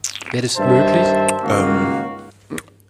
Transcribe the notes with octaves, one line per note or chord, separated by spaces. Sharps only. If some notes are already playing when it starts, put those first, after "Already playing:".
G2 D#3 C5 E5 A5
C#2 D#3 A#3 F#4 F5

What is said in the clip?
Wäre das möglich? Ähm,